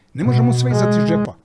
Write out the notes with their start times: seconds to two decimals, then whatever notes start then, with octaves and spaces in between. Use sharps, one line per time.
0.23 B2
0.71 G#3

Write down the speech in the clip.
Ne možemo sve izati iz džepa.